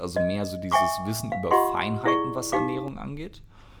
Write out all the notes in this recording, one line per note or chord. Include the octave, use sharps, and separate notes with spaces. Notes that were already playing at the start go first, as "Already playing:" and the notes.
D#5
E5 G5 G#5 C#6 D6
F5
F4 G4 D#5 F#5 C6 C#6
E4 G#4 D5 C#6
D#4 G4 F5 D6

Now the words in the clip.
Also mehr so dieses Wissen über Feinheiten, was Ernährung angeht.